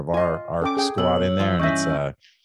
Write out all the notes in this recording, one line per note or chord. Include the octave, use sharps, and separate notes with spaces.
F4 D#5 G#5
C#4 A4 G5 D6
G#4 G5
B2 C#5 E6 F#7
F3 F4
G2 E3 C#4 D#5 E5 C#6 G6 A#6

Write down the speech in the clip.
of our our squad in there, and it's uh